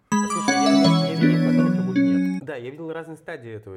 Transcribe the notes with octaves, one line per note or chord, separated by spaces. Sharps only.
G#3 B5
D6
C#4 F#5
E5
E3 C#5
B3 D4
F#3
C#4